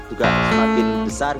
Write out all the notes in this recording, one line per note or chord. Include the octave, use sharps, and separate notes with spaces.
A#1
A3